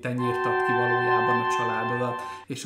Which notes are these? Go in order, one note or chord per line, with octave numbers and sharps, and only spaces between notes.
F#4 G5 A5 C6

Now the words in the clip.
te nyírtad ki valójában a családodat, és